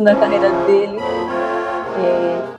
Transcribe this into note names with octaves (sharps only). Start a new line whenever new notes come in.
C#3 E3 F3 C#4
F2 A#2 F3 F#3 B5
A3 C4 F4 C#5
C3 G#3 A#3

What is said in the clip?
na carreira dele. É,